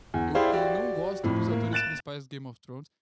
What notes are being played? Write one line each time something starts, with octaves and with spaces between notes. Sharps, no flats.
E2
E4 G4 G#4 C5 D5 F5
F#4 G4 D5
F2 A2
A2 A#3
F#6 A6 D7 E7